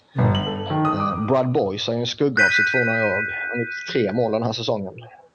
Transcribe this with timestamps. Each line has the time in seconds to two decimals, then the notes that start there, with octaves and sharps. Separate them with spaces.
0.18 G1
0.35 F#7
0.47 A4
0.70 D#3
0.85 D#6
1.00 D6
2.37 F#6 G6 B6 D#7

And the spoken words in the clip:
Mm. Uh, Brad Boyce är ju en skugga av sitt forna jag. Han har gjort tre mål den här säsongen.